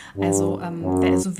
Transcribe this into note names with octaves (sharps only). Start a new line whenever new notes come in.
G2
F#2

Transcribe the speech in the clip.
Also, ähm, so